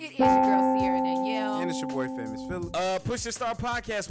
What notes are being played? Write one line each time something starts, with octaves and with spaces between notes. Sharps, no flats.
C4 C5 G5 A5